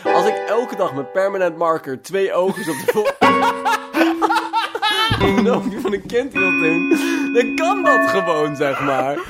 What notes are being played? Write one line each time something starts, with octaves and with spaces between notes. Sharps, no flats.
G4 B4 D5 G5 G#5
C4 A#4 B4 C#5
E4
G3
C#4 F4 D6 F#6 D#7
E5 C#6 A6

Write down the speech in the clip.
Als ik elke dag met permanent marker twee ogen op de oogje van een kind wil doen, dan kan dat gewoon, zeg maar.